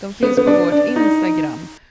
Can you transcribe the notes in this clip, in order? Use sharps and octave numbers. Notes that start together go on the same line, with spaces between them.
B3
B3
D4
D4
D#4